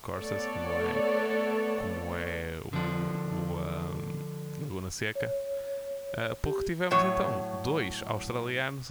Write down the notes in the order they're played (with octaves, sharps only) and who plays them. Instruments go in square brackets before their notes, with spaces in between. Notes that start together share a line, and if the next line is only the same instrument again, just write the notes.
[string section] A3 B3 A4 C#5 D5
[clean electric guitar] D3 F3 D4
[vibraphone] C#5
G4
[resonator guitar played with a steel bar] A2 F#3 C#5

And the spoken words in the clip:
courses, como é, como é o, o um, Laguna Seca. Uh, porque tivemos então dois australianos